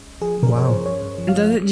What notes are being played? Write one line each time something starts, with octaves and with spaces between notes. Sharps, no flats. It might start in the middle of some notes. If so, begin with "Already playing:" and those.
F3 G#4
F3
A#4
G2 C#5
C5
F3
G2 C#5
G2
F3
F5
F3